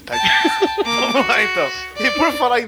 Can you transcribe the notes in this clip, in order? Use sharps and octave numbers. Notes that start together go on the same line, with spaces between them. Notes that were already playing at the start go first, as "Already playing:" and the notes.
G5 A5
A#3 D6
F#4
D5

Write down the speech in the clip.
Tá difícil. Vamos lá então. E por falar em